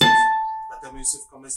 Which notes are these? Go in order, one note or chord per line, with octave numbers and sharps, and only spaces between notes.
A5